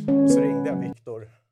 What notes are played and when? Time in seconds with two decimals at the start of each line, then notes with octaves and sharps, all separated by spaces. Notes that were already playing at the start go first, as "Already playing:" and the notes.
Already playing: D#3 G#3
0.08 C#4 C#5
0.30 B3 B4
0.72 C#3 F#3 A#3